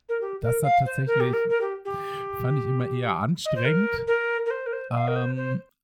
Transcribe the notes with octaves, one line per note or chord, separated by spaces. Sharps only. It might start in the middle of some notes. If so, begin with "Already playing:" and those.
A#4
G4
A#4
F5
C5
A#4
G4
A#4
A#4
G4
G4
D#5
C5
A#4
A#4
A#4
C5
A#4
C5
F5
A#4
C5
C5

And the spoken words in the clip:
das hat tatsächlich, fand ich immer eher anstrengend. Ähm,